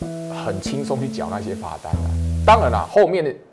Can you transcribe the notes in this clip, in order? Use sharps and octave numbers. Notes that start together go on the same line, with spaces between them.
E3
A3
E2